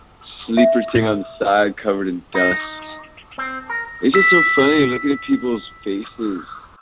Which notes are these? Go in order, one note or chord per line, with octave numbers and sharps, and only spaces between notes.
E5
D#4
C4
A#4
E6 B6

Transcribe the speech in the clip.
sleeper thing on the side covered in dust. It's just so funny looking at people's faces.